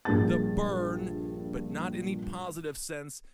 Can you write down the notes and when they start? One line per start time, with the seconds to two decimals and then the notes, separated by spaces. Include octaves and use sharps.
0.05 A#1 G2 A#3 G#4 A6